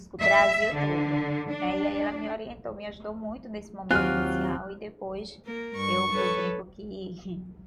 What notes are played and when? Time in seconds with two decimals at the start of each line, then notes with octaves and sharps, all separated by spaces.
0.20 E5
0.75 D3
1.50 D4
3.91 D#2 F#3 C4 F4 G4 G#5 F6 F#6
5.45 A#3 A#4
5.76 G2 C#6
6.13 A4 B4 C#5